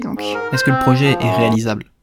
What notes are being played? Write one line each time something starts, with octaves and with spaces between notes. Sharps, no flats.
G#2
A#4
C5
C4
F3
F#2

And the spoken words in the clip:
Donc, est-ce que le projet est réalisable?